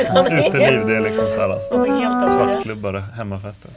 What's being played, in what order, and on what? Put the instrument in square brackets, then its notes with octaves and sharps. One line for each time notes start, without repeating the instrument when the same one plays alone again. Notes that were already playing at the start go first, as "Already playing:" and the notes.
[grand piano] E5
[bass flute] F#3 [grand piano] F#5
[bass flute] E3
G3
G3
[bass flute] A3 [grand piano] E5
[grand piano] C#5
[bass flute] B3 [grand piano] B4
[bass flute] C#4
B3
[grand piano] G4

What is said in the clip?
Uteliv det är liksom så här någonting helt annat. Ja. svartklubbar och hemmafester.